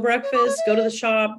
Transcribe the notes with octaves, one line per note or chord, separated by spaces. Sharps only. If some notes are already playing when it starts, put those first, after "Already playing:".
C#5
D6
C#5
E5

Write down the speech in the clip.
breakfast, go to the shop,